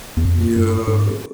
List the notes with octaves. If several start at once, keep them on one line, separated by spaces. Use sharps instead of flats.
E2
F2
G2
G#2